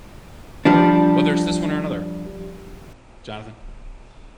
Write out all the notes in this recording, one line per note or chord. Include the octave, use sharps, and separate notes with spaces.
F3 G3 D4